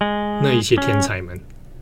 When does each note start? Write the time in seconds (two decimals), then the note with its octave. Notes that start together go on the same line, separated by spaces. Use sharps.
0.01 G#3
0.78 C#4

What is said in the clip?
那一些天才们。